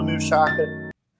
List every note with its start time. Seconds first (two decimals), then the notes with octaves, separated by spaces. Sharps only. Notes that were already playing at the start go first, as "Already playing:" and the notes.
Already playing: F#2 D#3 A3
0.47 A6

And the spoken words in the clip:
o meu chakra.